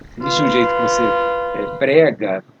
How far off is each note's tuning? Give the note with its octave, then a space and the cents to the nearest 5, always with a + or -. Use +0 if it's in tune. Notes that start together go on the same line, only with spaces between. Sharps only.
F4 -15 B4 +0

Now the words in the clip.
Existe um jeito que você é, prega